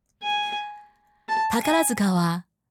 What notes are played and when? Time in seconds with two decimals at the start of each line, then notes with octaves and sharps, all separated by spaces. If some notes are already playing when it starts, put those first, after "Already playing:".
0.23 G#5
1.29 A5
1.63 G#5